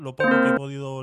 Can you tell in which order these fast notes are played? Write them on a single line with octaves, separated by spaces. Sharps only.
C5 A#3 C4 A#4